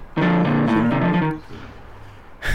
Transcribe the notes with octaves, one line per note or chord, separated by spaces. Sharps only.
D#3
D3 F3
A#2 D3
A2
A#2
C3 D#3
D3 F3
F3
D#3